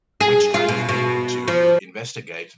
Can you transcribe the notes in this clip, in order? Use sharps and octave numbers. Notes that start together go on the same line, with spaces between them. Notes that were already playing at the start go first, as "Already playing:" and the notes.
G#4
F4
B2
B2
F3